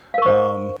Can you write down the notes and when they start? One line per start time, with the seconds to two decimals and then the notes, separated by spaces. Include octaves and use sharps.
0.14 F5
0.18 A#4
0.22 C#6
0.26 C5